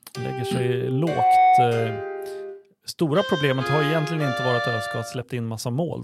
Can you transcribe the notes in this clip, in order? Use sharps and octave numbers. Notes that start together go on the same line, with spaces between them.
G4
F#4 C5 D5 F#5
G#3 F4 G4
C5
F4 G#4
D5 F5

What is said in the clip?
lägger sig lågt. Eh, stora problemet har egentligen inte varit att ÖSK har släppt in massa mål.